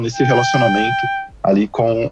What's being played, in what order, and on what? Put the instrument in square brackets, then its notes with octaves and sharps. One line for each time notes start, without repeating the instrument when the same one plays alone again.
[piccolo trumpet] G5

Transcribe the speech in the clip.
nesse relacionamento ali com